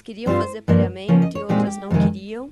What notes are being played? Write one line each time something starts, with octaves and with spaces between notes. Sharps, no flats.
G2 G3 C4 F4 C5
G2 F3 A#3
C#3 F3 A#3 C#4 C#5
D#5
C#5
A#2 G#3 C4 D#4 G4
G#4
G4
F2 C3 D#3 G#3